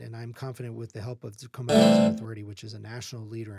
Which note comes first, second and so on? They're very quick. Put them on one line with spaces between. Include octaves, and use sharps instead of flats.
D3 A3 G3 E3 C4